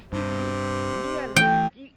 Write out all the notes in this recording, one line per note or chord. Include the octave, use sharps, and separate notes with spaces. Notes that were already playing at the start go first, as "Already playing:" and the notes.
G2 C3
E3 A3 G5